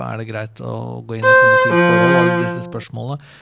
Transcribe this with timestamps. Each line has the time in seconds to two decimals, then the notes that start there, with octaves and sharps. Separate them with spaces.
1.23 C5
1.73 F3